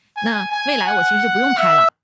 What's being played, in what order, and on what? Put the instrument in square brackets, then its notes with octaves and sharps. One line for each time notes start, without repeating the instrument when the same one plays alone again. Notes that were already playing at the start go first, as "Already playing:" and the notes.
[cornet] G#5
G#5
F#5
E5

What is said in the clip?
那未来我其实就不用拍了。